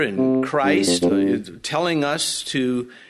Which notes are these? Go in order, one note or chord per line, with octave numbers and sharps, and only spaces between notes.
C3
G2
F2
F2
G2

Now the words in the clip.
and Christ uh, are telling us to